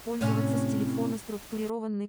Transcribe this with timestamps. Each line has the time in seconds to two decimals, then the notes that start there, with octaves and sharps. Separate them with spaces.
0.21 A2 C3 C#4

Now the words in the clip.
пользоваться с телефона, структурированный